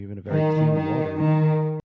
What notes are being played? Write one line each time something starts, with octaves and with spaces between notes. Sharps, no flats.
D#3
D#3
D#3